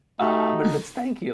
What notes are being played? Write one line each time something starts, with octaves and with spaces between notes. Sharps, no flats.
A3 D#4 F#4 G4 A4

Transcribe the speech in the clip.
uh, but it's thank you.